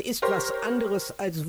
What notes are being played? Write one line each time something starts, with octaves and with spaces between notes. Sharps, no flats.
G4 A#4 C5 C#5 C6